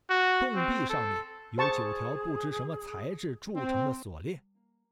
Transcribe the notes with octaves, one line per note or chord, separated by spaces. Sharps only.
F#4
C4
A4
G#4 C5 A5 C#6
C4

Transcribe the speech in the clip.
洞壁上面有九条不知什么材质铸成的锁链，